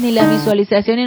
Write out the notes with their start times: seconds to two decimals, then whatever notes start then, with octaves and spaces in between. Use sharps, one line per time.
0.19 D3 D#4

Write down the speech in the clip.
ni las visualizaciones,